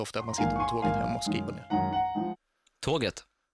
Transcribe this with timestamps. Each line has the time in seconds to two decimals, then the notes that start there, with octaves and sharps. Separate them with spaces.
0.20 C6
0.29 A#5
0.38 A#1 G#2 D#3 A#3 F5 G#5
0.56 C#6
0.60 G#5 C6
0.82 A#1 G#2 D#3 A#3 F5 G#5
1.26 F#2 D#3 G#3
1.70 F#2 D#3 G#3 F#5 A#5
1.92 F#5 A#5
2.15 F3 G#3 D#4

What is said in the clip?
ofta att man sitter på tåget hem och skriver ner. Tåget?